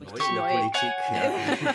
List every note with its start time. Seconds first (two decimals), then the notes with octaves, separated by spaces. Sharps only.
0.20 G4 C#6
0.74 C#5 F#5 G#5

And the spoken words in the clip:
Neu in der Neu. Politik. Ja.